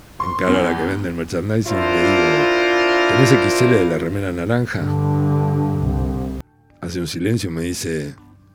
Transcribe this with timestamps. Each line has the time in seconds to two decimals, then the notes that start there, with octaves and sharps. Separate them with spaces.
0.20 C6
0.47 E2
1.67 D4 E4 F4 A#4 C5
4.77 G2 D3
5.79 C2